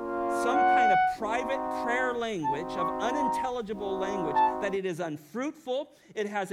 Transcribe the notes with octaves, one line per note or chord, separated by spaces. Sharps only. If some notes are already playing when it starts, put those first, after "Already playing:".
Already playing: A#3 C#4 F4
F#5
C4 D#4 F#4
C4 D#4 F#4 A5
C#6
A#5
C4 D#4 F#4
A5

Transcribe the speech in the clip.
some kind of private prayer language, of unintelligible language, that it is unfruitful, it has